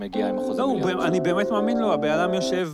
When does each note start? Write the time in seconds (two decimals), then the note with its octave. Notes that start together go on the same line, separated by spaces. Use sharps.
0.13 B3 D4 A4 C5 G5
0.42 C4 F#4 A4
0.71 C4 G4 B4 F#5
0.99 B3 D4 F#4 C5 E5
1.28 E4 G4 C5
1.56 D4 G4 D5 F#5
1.85 A3 D4 A4 D5
2.13 G4 C5 E5 A5
2.41 C4 E4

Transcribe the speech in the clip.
מגיע עם החוזה לא, מיליון באמת- אני באמת מאמין לו, הבן אדם יושב